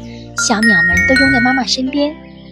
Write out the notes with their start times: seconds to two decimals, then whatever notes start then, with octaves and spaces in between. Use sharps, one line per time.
0.38 F6
0.63 A#6
0.97 C#7
1.16 F#6